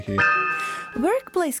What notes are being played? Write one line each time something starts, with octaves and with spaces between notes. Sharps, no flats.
D#6 F6 G6 A6 D#7 E7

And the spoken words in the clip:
here. Workplace